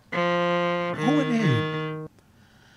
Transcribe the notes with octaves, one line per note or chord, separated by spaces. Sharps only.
F3
D#3
D#3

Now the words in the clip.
وهو نايم.